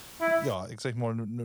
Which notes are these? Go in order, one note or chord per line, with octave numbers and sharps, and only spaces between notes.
E4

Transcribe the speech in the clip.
ja, ich sag mal,